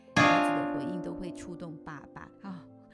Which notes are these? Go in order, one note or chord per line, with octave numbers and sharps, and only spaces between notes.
C4 D4 F4 C#5 D#5 G#5